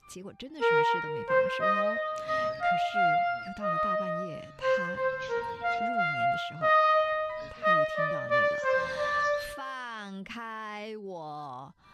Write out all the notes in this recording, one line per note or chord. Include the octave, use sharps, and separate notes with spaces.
A#4
C5
D#5
D#5
F5
F5
D#5
C5
C5
A#4
F5
F5
D#5
D#5
D5
D5
C5
D5